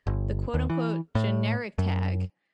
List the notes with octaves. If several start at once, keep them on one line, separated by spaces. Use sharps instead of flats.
G1
D#2
E3
A2
F#2